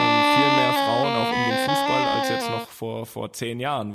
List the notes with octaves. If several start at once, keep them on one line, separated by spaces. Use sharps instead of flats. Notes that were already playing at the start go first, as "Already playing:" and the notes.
Already playing: D4
C#4
A#3
B3
C4
C#4
D4
C#4
C4
A#3